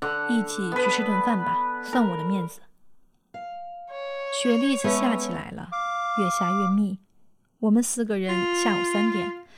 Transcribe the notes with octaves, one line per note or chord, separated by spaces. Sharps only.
D3 F#5
B3 B4
A#4
F5
C#5
G#3 A3 B3 C#4
F5 D6
F4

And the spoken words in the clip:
：“一起去吃顿饭吧，算我的面子。”雪粒子下起来了，越下越密。我们四个人下午三点